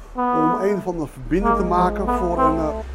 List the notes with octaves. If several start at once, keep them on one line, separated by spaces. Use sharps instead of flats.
B3
A3
G#3 A#3
F3
A3 B3
C4